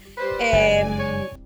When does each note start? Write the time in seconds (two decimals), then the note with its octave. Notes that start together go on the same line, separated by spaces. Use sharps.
0.17 G3 B4 C5
0.53 F#1 G2 D5 G#5
0.99 C#5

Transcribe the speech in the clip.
Ehm,